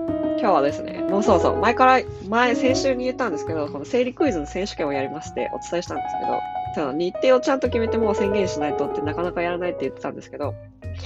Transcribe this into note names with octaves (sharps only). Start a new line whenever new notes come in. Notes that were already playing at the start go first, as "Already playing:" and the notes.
Already playing: E4
D#4
D#4
E4
F#4
G#4
B4
G#4
C#4
D#4
E4
F#4
G#4
F#5
G#5
F#5
G#5
F#5
G#5
F#5
G#5
F#5
F#5
D#5
B4
A4
A4
B4
D#5
F#5
G#4
A4
G#4
B4
C#5
B4